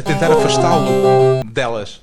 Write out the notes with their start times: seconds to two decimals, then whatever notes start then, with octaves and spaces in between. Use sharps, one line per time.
0.06 G3
0.22 C4
0.28 A#4
0.38 C3 G#4
0.54 C3
0.60 F4
0.71 G3 G4
0.86 C4
1.03 C3 G4
1.19 C3